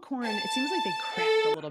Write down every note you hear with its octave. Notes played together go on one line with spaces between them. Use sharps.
A5
A4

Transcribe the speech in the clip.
corn, it seems like they crack a little